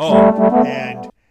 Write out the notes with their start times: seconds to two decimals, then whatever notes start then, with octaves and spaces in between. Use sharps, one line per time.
0.09 G3 A3
0.38 G3 A3
0.52 A3 B3